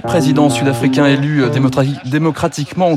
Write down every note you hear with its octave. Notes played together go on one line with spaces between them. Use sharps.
A#2
C3
C3
A#2
A#2
C3
D3
D3
C3
C3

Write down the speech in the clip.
président sud-africain élu démocratiquement